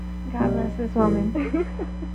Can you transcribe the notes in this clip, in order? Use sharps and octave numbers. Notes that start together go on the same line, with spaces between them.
B2 G3
A2 E3 G3 A4